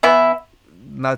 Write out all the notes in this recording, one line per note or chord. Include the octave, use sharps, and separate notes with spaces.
E3 B3 E4